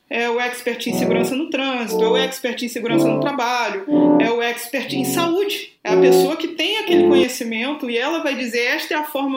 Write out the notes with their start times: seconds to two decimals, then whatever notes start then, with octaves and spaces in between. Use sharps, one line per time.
0.89 E2 B2 F#3
1.89 F#3 A#3 D#4 F#4 A4
2.88 D3 G3 C4 E4 A4
3.89 F2 C#3 F#3 A#3 D4
4.88 C#3 F#3 B3
5.88 F3 A#3 C#4 F#4
6.88 G#2 F3 A3 C4 F4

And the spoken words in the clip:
É o expert em segurança no trânsito, é o expert em segurança no trabalho, é o expert em saúde. É a pessoa que tem aquele conhecimento e ela vai dizer esta é a forma